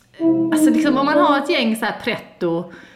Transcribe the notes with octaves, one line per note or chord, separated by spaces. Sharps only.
C3 F3 G#3 E4
D#4
D#3 G3 A#3 D4
D4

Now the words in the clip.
alltså liksom om man har ett gäng så här pretto,